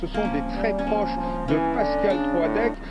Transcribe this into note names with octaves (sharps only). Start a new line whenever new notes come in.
A#3
F3 C#4
G3
C#4
F3 A#3
F3
E3 C#4
D3
C#3 D4
A2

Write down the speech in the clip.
ce sont des très proches de Pascal Troadec,